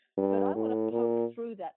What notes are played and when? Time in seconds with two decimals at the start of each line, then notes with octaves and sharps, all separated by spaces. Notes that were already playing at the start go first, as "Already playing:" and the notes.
0.18 G2
0.55 A2
0.92 A#2